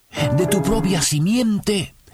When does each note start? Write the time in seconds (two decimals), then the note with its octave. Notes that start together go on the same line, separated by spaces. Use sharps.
0.17 D2 D4
0.38 E3
0.48 G#4
0.58 C#3
0.77 D2